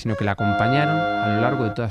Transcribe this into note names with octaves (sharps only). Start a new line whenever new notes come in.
C#5
G#2 F5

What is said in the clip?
sino que le acompañaron a lo largo de toda